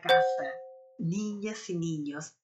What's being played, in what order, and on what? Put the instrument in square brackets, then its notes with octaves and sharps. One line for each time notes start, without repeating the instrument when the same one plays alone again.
[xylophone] C5 F#5 G6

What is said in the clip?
casa. Niñas y niños,